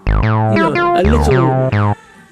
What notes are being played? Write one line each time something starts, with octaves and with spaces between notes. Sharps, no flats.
G#1
A2
E4
F4
D2
C3
G#2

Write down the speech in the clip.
You know, a little